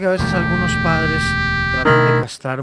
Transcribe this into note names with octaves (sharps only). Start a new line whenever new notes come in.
E1 D2 A3 G4
B2 D#3 A3 D4 E4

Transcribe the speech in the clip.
que a veces algunos padres tratan de castrar